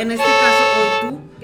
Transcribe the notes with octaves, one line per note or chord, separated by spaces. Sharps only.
A4 C#5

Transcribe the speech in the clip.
En este caso, hoy tú,